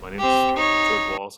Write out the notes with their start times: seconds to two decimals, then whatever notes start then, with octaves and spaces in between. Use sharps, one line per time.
0.19 C4 G4
0.57 D#4 C#5